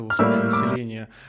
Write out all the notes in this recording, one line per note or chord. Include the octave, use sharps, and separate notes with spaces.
F6
A2 G3 A#3 E6
D6